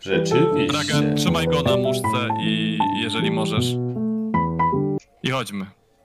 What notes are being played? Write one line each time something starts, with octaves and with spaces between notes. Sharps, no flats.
E3 G3 B4
A4
G2
D3 A3
E2
B4
B2 G3 D5
E5
A2 B5
A5
E3 A3
G2 A5
E3 G3
B2
A3
E2 B5
B5
D3 G3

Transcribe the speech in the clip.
Rzeczywiście. Ragen, trzymaj go na muszce i jeżeli możesz. I chodźmy.